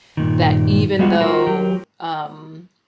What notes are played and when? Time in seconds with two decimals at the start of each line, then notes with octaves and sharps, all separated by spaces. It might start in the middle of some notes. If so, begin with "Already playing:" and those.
0.17 G2 A#2 D#3
0.99 G3 G#3 B3 F4 F#4
1.21 F4 F#4 A#4 C5
1.46 F#3 G4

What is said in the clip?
That even though um,